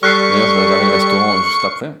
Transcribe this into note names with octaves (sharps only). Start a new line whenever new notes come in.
G3 A4 C#6 F6 F#6 C7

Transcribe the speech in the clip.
D'ailleurs, je vais réserver le restaurant juste après.